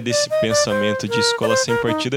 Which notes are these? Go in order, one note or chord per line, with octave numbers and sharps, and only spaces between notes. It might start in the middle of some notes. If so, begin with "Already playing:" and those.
D5
D#5
D5
C5
A#4
D5
C5
A#4
D#4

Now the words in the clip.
desse pensamento de escola sem partido